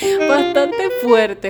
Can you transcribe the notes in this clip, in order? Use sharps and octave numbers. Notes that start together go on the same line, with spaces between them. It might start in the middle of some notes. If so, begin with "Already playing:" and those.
G4
D#4
F4
F4
A#4
A#4
B4
A#4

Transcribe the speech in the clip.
bastante fuerte.